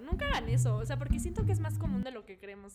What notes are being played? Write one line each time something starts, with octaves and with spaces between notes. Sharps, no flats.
C4
D4
B2
A1
A#3
G#2
G3